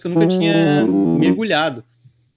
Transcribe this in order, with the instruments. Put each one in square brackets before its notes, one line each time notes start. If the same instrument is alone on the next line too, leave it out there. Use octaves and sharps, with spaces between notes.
[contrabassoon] E3
F#3
E3
E3
D3
A2
F#2
G2
E2
E2
F#2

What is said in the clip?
que eu nunca tinha mergulhado.